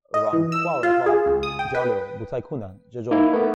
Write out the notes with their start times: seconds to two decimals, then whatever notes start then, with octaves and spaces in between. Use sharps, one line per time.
0.14 D#5
0.33 E3
0.52 E6
0.83 F4
1.06 G#4
1.26 C#2
1.43 D#6
1.59 G5
1.75 B4
3.11 A#3 D#4 E4
3.33 A3 B3 A#4 B4